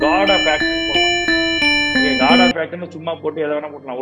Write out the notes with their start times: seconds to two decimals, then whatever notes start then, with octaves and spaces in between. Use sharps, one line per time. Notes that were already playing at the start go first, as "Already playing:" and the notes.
Already playing: D#4 A6
0.27 D7 F#7
0.60 E4 A6
0.95 F4 D7 F#7
1.28 E4 A6
1.62 D4 D7 F#7
1.95 C4 A6
2.21 C4
2.29 B3 D7 F#7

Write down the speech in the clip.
காட் ஆஃப் ஆக்ட்னு போடலாம். ஓகே காட் ஆஃப் ஆக்ட்னு சும்மா போட்டு எதை வேணா போட்டலாம்.